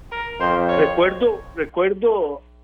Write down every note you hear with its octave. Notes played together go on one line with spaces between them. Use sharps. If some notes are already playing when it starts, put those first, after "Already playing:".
A#4
F2 C5
C#5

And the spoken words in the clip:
Recuerdo, recuerdo,